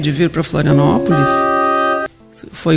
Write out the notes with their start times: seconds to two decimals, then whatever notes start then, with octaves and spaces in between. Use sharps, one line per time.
0.69 C#4 F4 C#5
1.10 G4 D#5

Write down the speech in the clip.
de vir para Florianópolis, foi